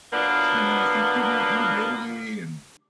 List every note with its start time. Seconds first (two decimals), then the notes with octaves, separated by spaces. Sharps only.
0.12 F#3 A#3 B3 D4 F4 B4